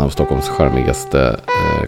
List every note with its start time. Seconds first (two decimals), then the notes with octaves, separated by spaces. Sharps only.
0.16 G4
1.48 B4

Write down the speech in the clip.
av Stockholms charmigaste eh,